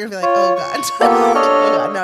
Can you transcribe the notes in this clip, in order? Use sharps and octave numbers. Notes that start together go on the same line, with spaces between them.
F4 C#5
C#6
A#3 B3 F4 G4 A4
D4 A4 C#5 D#5 F6